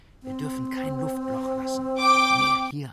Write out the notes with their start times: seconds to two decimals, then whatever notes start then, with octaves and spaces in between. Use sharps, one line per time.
0.23 C4
1.99 G5 D6